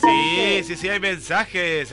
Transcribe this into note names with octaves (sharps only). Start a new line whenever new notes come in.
E4